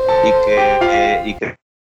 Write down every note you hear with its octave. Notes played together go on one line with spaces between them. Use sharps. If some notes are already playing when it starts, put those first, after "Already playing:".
Already playing: C5
A4 A5
G4 G5
F4 F5